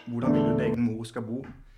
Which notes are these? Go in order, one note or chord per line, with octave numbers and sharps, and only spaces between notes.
E2 D3 A3